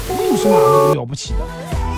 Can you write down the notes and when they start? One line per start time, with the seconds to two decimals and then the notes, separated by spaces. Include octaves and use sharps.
0.09 F#4 F#5
0.31 G#4 G#5
0.41 A4
0.45 C#5
0.51 A4 A5
0.64 D6
0.73 F#4 C#5 C#6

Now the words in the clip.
没有什么这个了不起的，